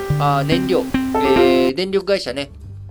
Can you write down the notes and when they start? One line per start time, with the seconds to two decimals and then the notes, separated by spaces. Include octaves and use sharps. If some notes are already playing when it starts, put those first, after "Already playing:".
Already playing: G4
0.10 D3
0.52 C4
0.94 C4
1.14 A4
1.25 G4
1.36 C4 F4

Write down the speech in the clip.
あ燃料、え電力会社ね、